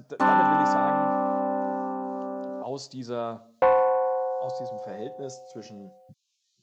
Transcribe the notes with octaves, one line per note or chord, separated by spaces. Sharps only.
G3 C4 D4
C5 F#5 A5 B5 C#6